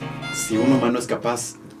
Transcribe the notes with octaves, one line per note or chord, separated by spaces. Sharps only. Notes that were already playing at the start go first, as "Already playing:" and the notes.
Already playing: C3 D#3 A#3 C#4
F5
A#2 F3 A#3 C#4 C#5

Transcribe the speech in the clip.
si un humano es capaz,